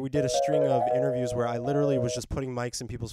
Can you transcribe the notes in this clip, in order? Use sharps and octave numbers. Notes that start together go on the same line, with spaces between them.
B4 D#5
C#5 F5
B4 D#5
C#5
F5 G#5
D#5 F#5
B4 D#5
F5
D#5
C#5
B4 D#5